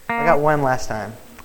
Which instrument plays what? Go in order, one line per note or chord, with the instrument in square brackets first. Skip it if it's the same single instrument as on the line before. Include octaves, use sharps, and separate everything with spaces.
[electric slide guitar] A#3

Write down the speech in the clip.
I got one last time.